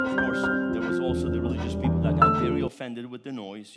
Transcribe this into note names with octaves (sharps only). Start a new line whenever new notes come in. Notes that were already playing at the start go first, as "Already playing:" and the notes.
Already playing: C4 F6
G3
G6
G3
F6
C4
F3
F3
E1
E1
E2
G3
E2
D3
A3 E6
F3